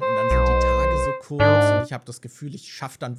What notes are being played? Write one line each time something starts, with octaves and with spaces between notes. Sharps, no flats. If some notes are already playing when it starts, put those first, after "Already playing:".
C5
B1
G#2 D4